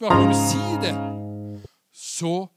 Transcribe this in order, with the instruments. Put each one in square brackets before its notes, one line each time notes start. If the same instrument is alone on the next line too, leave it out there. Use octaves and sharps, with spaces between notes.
[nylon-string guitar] G#2 D#5 F5 [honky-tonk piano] C#3 A#5 [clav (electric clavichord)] F3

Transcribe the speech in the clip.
med at når du sier det, så